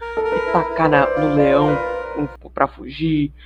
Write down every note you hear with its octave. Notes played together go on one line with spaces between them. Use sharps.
A#4
A4
A#4
B4
E4
E4
B4
C5 D5
F4
F4 D5
C5
A#4
B4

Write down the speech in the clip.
e tacar na, no leão para fugir.